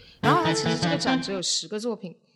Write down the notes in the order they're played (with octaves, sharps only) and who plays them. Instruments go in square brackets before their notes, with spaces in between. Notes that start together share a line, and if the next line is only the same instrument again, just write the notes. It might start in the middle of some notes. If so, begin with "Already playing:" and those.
[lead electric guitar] D3 [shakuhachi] A4
[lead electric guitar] E3
E3
F3
E3
C4